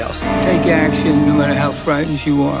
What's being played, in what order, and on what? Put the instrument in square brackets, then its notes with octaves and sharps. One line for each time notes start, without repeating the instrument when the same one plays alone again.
[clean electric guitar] G2 C#3 A3 B3